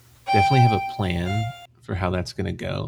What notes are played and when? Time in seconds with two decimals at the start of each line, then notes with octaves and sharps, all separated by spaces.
0.27 G5
1.26 F5